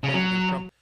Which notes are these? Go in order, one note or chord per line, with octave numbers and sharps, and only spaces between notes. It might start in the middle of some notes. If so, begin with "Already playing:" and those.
C#3
C#4
F#3